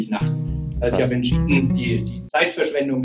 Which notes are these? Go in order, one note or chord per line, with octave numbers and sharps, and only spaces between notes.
B2 D#3
C2
C2
B2
C2 E3
F3
A#2
F#3
A#2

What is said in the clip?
ich nachts. Also ich habe entschieden, die, die Zeitverschwendung,